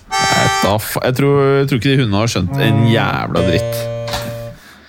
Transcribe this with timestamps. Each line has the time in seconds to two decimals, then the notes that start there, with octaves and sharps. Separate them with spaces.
0.12 G4 A4 G5
2.50 C#3
3.36 A#2